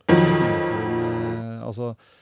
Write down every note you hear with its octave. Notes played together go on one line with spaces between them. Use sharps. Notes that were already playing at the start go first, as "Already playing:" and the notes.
F2 D#3 F3 F#3